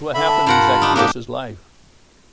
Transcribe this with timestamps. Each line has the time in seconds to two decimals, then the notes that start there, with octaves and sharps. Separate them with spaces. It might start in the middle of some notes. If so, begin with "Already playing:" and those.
0.14 D3 E5 B5
0.27 A5
0.46 G2 F4 A#4 F#5 B5
0.82 D4 D#4
0.96 A2 A#3 B3 D4 G4